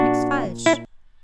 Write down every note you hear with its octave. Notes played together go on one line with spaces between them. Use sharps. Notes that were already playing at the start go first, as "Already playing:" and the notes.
Already playing: A#2 D4 F#4
E4